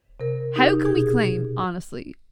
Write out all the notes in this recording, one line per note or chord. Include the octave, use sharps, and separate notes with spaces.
C3 A#4
D#4 G4
B2 G#4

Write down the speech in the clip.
how can we claim honestly